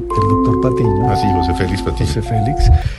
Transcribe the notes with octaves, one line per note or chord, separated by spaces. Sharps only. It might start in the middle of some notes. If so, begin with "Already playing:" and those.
Already playing: F4
A4 C6
C4
F#4
A4
C4 A5
F#4 F#5
F#5
C4 A5
C4 A5
A3
F4
F4
F4
F5
A4 F#5
F4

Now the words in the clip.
el doctor Patiño. Ah, sí, José Félix Patiño. José Félix.